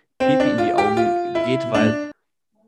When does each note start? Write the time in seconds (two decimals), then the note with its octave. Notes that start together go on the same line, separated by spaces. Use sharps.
0.20 C4
0.40 D4
0.58 F4
0.78 G4
0.97 F4
1.35 E4
1.74 D4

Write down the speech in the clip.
Pipi in die Augen geht, mhm. weil